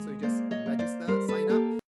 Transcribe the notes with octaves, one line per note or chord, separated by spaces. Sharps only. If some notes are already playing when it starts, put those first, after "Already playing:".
Already playing: D#2 G#3
A#3 C5 D5
C#5 D#5
A#3
C5 D5
G3 A#4 C5
A4 B4
A#3 G4 A4